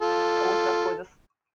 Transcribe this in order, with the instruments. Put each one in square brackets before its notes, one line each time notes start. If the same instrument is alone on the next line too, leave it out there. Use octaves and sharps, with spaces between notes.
[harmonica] F4 A4